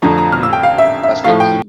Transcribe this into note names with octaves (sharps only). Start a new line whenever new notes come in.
F2 D3 F3 A3 A#5
A#5
F6
E6
G5
F5
E5
E5
A2 F3 A3 F5
G5